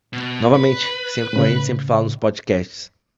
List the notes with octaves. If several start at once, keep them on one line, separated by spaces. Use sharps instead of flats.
B2
B4
A2 C#3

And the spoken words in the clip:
novamente, sempre como a gente sempre fala nos podcasts,